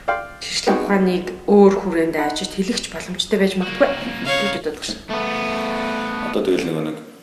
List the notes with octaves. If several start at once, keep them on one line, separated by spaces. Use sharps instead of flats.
D5 F5 G5 C6
B3 C4 D#4 F#4 G#4 G5
D#4 F#5 B5
A#3 F#4
C#3 A#4 C#5 F5
A3 B3